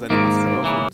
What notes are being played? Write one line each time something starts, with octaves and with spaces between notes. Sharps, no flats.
G#2 D#3 A#3
C#3 E3